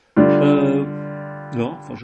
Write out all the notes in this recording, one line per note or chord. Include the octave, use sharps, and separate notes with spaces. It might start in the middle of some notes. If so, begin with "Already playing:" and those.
D3 G3 D4 F4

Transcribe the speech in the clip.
Äh, ja, fast